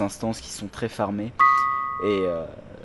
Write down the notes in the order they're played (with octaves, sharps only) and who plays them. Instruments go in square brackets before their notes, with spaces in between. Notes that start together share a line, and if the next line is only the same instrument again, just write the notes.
[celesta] C#6 D#6 B6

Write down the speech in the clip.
instances qui sont très farmées et euh,